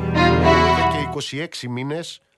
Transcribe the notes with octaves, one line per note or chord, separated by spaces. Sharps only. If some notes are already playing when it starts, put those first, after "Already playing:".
Already playing: E2 B2 G3
D#4 F4
E4 F#4